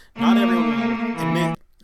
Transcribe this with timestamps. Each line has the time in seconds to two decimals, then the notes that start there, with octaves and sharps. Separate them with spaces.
0.17 A3 A#3
1.15 E3